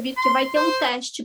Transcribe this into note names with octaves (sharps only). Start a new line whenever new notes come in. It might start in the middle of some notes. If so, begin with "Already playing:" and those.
C6
C5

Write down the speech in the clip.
vir que vai ter um teste,